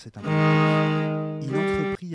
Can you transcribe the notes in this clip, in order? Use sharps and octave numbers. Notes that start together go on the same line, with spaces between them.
D#3 G#3
G3